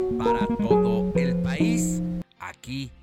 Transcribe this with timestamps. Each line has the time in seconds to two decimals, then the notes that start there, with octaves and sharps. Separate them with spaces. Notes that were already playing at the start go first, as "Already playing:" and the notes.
Already playing: F#4
0.11 A#3
0.26 A#4
0.41 G#3
0.49 A#3
0.59 G#3
0.71 F#3 G#4
1.15 F3 B4
1.60 F3 D#4